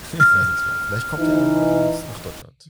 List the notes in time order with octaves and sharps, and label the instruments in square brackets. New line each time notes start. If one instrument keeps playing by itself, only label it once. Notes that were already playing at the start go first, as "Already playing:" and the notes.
[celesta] F6
[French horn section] E3 D#4